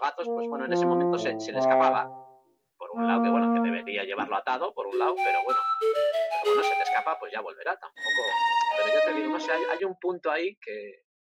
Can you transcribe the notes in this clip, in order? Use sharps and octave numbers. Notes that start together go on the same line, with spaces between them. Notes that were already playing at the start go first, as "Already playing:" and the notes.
A#3
F3
A2
C3
A#3
F#4
G5
E6
A4
D5
E5
G#5
G#4
G5
F#5
A#6
A#5
D#5
D#4
B4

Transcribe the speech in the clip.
gatos, pues bueno, en ese momento se, se le escapaba. Por un lado, que bueno, que debería llevarlo atado, por un lado, pero bueno, pero bueno, se te escapa, pues ya volverá, tampoco. Pero ya te digo, no sé, hay un punto ahí que,